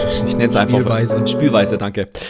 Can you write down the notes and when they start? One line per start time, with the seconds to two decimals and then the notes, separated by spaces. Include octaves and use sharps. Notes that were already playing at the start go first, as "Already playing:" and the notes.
Already playing: B2 G#3 A4 B4 D5
0.15 B2 G#3
1.10 B2 G#3 A4 C#5
1.58 B4 D5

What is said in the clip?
ich nenne es einfach Spielweise. Spielweise, danke.